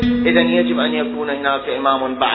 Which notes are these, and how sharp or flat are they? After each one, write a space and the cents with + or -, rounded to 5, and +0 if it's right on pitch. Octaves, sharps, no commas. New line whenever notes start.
B3 -35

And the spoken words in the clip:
إذا يجب أن يكون هناك إمام